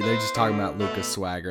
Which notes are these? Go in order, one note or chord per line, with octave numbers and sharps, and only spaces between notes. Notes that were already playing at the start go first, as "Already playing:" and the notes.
B3 E4 B4 C5
D3
B2 A3